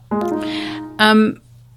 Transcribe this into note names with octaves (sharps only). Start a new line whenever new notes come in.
G#3
F4
D#4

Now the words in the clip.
Um,